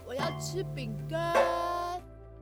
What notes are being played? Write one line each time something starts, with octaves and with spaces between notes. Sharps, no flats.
D2 C6
C5 C#5 D#5 E5 F#5 A5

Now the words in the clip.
我要吃饼干。